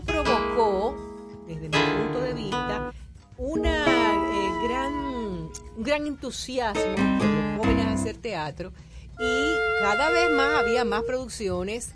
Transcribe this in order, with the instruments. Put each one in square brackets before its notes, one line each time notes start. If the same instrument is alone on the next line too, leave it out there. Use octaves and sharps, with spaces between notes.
[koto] G#4
G#3 A#3 E4
D3 D#3 E4 F4 G#4 E5
B3
[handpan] A#3 D#4 G#4
[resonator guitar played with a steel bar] E4 [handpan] G#4 [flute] B5
[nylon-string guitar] D#4 A4 C#5 D#5
G3 C4 D#4
D3 G#3 G#4 D5
G2 C4 E4
[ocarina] A4 [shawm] F5
[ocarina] A#4